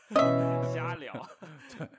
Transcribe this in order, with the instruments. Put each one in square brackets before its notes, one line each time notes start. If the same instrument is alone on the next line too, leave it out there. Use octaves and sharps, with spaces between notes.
[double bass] B2 E3 [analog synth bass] C#4 [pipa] D#5 E5